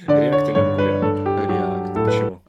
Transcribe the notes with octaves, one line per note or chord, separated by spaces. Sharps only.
D3 D5
C#5
G2 C#5
B4
G2 A4
G4
F#3 G4
A2 A4
B4